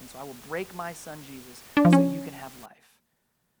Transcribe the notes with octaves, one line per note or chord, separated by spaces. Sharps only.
D4
F3
C#4